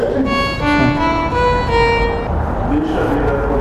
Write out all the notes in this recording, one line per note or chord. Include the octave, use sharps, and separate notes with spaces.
C#5
D4
E4
B4
A#4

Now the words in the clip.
Sim. Deixa a vida